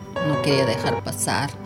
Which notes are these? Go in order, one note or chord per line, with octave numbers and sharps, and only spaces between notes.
E2 C#5
B2 C#5
E2 A#4
B2
A#2 A#4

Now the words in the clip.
No quería dejar pasar